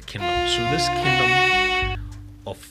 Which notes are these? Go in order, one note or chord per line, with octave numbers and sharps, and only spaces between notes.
F4
F#4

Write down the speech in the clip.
kingdom. So, this kingdom of